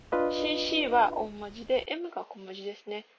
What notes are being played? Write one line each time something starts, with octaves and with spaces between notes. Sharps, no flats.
D4 F4 B4 D#5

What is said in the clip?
CC は大文字で、M が小文字ですね。